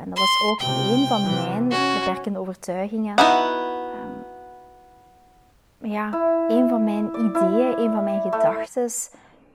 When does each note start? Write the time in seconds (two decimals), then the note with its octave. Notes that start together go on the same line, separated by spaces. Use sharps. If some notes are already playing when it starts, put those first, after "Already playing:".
0.16 C6
0.60 C#2 C3 G5
1.23 C3 E3
1.71 C#4 F#4
3.18 B3 D#4 E4 F#4 F#5
6.13 E4
7.14 D5
7.35 E4
8.33 A3